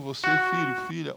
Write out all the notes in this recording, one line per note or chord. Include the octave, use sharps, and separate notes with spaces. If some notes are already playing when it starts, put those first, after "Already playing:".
F#4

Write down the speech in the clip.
você, filho, filha,